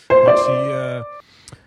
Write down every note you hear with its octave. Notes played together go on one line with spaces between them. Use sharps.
C5
D5